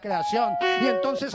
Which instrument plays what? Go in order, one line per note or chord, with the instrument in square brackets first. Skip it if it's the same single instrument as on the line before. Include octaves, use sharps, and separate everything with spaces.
[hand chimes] G#5
F5
[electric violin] F#4
[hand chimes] C#5